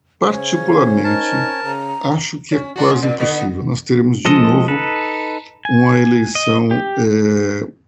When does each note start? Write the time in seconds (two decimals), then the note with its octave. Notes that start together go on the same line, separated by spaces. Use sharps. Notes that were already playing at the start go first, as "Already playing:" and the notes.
0.23 C#3 C#4 C5
1.04 D#4 A#4 A5
1.64 C#3 A#5
2.52 C#4
2.76 D4 F4 F#4
2.90 G#3
3.03 A#2
3.20 D3 B3 D#4
4.25 F3 G#3 A4 D#5
4.68 D#4 A4 B4
5.65 G#5
6.35 D#5
6.71 G4